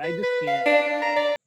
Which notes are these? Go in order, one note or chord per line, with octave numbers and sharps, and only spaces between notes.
B4
B4
F5
D4
D4
A#5
D5